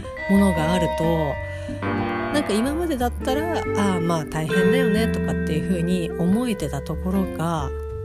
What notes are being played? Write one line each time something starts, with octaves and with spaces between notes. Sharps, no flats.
D#4 B6
G2 A#2
A4
F3 A4 G6 A#6